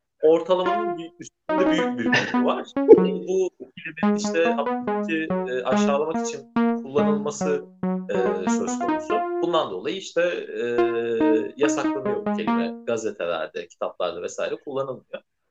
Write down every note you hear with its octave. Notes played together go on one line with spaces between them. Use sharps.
F4
D#4
C#4
D#4
B3
B3
B3
C#4
F#3
G#3
G#3
A#3
B3
G#3
F#3
G#3
A#3
A#3
G#3
F#3
F#3
F#3
G#3
A#3
B3
F4
D#4
F4
F4
D#4
D#4
D#4
G#3
G#3
A#3